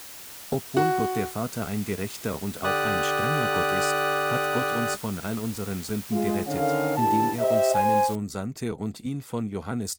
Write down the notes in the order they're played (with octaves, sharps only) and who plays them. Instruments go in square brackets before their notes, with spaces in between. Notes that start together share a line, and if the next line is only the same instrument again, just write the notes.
[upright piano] F#4
[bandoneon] D3 G4 D5 D#6 F#6
[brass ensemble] G#3 F4
D3 D#3 C#4 F5
G#1 D3 D4 E4 G4 A5
G4 C5 D#5 E5
C5 G#5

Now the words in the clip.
Obwohl Gott der Vater ein gerechter und auch ein strenger Gott ist, hat Gott uns von all unseren Sünden gerettet, indem er uns seinen Sohn sandte und ihn von Johannes